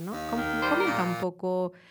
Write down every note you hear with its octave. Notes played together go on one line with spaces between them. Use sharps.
D#2
D#3
G3 C5
A#4
A#2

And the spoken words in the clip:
¿no? comenta un poco,